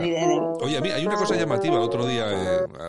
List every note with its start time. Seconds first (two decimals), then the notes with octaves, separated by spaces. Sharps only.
0.22 F4
0.36 E3
0.60 A#3
0.82 D#4
1.06 G#3
1.28 A2
1.50 G3
1.68 F4
1.86 F#2
2.03 A#3
2.31 D#2
2.45 F#3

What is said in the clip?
ni de- de- Oye, a mí hay una cosa llamativa el otro día, eh, a